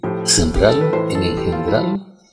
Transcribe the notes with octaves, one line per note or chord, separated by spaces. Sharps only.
A2 F3 G4
G4
A4
B4
A2 E3 C5
A4
G4
F4
E4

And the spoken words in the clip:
sembrarlo, en engendrarlo